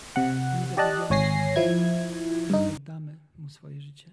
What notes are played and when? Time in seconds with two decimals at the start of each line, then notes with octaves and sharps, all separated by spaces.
0.16 C3 F#5
0.77 G4 D5 D#5 A5 F#6
1.10 G#1 C#5 G#5 A#6 C7
1.56 F3 E4 G#6
2.50 G2 D#4